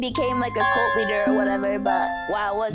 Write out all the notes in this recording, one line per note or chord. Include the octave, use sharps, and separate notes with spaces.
G#1 C6
C#5 G5 C6 G#6 A6
C4
F5 A5